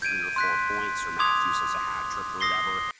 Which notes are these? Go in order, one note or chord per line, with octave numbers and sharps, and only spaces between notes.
G6 G#6 D7 D#7
C6 F#6 B6
C6 D6 D#6 G#6 F7
D#6 A#6 C7 G7